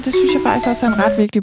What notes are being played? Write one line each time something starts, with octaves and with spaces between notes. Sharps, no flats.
F#4
D#4
A5
E5
G#3
C#5